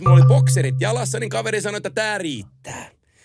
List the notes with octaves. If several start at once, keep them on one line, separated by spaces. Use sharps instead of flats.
C3 D6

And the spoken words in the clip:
Mulla oli bokserit jalassa, niin kaveri sanoi, että tää riittää.